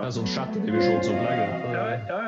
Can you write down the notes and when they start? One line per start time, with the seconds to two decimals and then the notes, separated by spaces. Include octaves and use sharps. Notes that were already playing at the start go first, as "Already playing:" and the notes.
0.12 F#3 A3 B3
0.70 A#2 G3 C#4 F4 C5 F5
1.08 C3 E3 F#4 D#5 F5
1.59 F5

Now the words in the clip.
Er sånn sjettedivisjonsopplegg, det. Ja, ja,